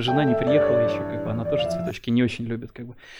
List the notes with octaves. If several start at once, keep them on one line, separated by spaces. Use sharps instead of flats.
A3 G5
E5
G2 D5
C#5
D5
E3 C#5
E2 C#5
D5
F5
F3 E5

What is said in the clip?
жена не приехала еще, как бы, она тоже цветочки не очень любит, как бы.